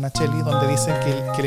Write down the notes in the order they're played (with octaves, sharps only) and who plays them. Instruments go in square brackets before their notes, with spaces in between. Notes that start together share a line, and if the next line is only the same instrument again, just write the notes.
[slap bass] A#2 [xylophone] F5 C6 F6
[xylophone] C5 G#5 D#6
[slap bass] C3 [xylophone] C5 D#5 A#5 F6
[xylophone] D#5 G#5 D#6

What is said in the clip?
Nacheli, donde dicen que el, que el